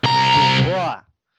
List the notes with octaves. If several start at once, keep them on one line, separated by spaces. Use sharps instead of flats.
C2 A#5